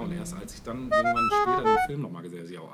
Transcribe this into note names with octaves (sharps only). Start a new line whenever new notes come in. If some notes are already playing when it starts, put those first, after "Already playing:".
D#5
F5
E6
G#4
F#4
A4
F#5